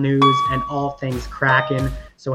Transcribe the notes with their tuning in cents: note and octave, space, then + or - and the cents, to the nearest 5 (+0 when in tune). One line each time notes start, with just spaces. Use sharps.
C#6 +40
D#5 -20